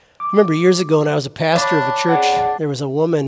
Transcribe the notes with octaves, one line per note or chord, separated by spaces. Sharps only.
D6
D4 C#5 F5 B5
G#4 D5 F#5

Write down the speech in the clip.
remember years ago when I was a pastor of a church, there was a woman